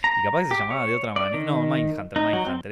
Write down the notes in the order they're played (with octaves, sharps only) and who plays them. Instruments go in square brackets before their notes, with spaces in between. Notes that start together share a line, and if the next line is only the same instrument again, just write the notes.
[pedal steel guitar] A#5
G4
C#5
D5
D#3
D#4
F#3
C4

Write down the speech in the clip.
y capaz que se llamaba de otra manera. No, Mindhunter, Mindhunter.